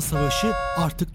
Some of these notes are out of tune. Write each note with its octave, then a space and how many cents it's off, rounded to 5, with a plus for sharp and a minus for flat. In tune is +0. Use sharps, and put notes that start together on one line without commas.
C#5 +0 F5 +20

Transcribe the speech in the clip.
Savaşı artık